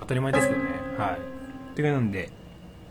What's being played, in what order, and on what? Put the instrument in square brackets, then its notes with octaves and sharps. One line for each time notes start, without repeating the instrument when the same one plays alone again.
[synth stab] C#2 C#4 G#6 [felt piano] C4 D#6 B6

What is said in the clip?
当たり前ですけどね。はい。っていうなんで、